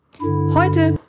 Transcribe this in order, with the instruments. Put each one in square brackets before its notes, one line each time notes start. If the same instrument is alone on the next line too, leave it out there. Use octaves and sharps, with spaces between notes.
[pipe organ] G2 D3 E4